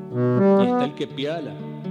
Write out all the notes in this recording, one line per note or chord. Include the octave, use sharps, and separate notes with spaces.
B2
G3
B3